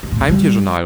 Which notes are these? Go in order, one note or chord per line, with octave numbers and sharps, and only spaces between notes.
D#3
A2
D3
G3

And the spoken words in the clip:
Heimtierjournal.